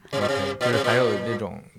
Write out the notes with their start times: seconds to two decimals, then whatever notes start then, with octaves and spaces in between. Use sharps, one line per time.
0.13 C3
0.21 A#2
0.29 C3
0.61 A#2
0.73 C3
0.84 A#2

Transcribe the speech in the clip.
OK，就是还有那种，